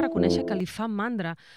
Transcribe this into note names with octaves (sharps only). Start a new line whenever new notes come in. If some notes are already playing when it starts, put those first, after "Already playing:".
Already playing: E4
F2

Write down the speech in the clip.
reconèixer, que li fa mandra